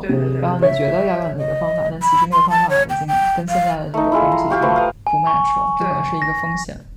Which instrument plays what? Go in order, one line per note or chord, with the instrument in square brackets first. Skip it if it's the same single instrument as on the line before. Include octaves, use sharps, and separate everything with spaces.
[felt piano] C3 [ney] G#4
[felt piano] C#5 [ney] E5
[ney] D#5
B5
C6
A5
C#5
G5
G5
F5
[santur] A3 D#4
E4 F4 G#4 A4
A#5 C6
F#4 G4 F5
F3 A3 B4 A#5
F5 D#6
[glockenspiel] G#5
C#6
A#6